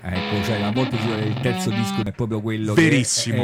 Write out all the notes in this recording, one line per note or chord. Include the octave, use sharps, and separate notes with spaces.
G#3 B4
C4 D4
C#2 A2
A2 C3
F#3
G3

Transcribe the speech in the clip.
Eh, ecco cioè a volte si che il terzo disco è proprio quello che Verissimo,